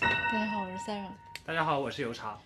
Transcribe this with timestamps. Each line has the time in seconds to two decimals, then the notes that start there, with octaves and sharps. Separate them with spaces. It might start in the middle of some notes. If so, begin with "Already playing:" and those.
0.02 A#5 F#6 A#6 E7